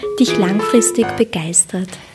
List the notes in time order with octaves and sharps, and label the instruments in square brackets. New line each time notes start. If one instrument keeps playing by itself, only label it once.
[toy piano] G#4
[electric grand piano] E3 G#4 D7 [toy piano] F4
[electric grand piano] A4 E6 [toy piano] B5
[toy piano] F4
[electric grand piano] G#1 F#5